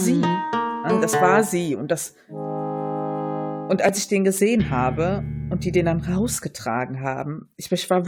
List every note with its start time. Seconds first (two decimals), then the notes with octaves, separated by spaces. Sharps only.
0.23 D#4
0.53 A#3
0.89 A3
1.13 D3
2.31 D#3 G#3 C4 D#4 G#4
4.59 D2 A#2 D3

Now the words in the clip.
sie. Das war sie. Und das, und als ich den gesehen habe und die den dann rausgetragen haben, ich, ich war